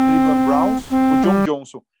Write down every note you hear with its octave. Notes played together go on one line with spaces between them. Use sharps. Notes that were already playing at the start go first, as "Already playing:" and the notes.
Already playing: C4
C4
G3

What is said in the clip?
Cleveland Browns, o John Johnson